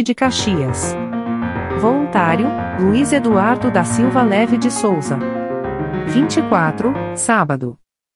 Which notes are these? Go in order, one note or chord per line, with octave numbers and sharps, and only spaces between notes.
F2
F1
C3
F1
F3
A#2
A#3
A#2
F2
F1
C3
F3
F3
G#2
A#3
F4
F2
F#1
D#3
A#3
A#2
A#1
G#3
A#1
A#2
A#1
F#3
A#3
F#3
A#2
C#4
G#4
F#3
A#2
C4
F4
C3
C#2
D#3
F#3
D#3
G#2
A#3
C#4
G#2
G#1
F3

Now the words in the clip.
de Caxias. Voluntário, Luiz Eduardo da Silva Leve de Souza. 24, sábado.